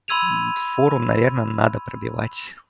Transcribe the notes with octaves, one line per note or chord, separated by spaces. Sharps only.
B5 C6 E6 G#6 D#7 F7